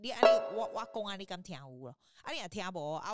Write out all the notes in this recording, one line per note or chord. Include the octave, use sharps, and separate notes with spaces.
C#5 E5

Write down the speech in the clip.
你安尼我我讲啊，你敢听无了？啊，你也听无啊？